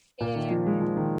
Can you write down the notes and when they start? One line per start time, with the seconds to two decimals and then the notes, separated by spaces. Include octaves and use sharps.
0.21 A#2
0.35 D#3
0.51 F3
0.67 G#3
0.82 F3
0.96 D#3